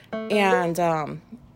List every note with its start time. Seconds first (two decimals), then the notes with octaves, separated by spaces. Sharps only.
0.13 A3
0.32 A3
0.52 B4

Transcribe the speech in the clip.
and um,